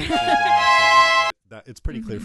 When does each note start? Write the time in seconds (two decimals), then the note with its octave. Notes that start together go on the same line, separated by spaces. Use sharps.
0.11 F5 G#5
0.42 C6
0.58 E5
0.73 C6